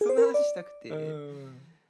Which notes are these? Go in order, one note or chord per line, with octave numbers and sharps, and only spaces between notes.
G#4
C5
A#4
B5
D5